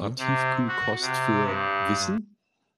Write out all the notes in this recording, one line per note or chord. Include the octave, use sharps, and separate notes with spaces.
C3
F#4
C3
G2